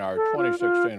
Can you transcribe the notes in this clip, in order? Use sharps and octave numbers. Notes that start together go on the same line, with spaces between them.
A4
F4
F4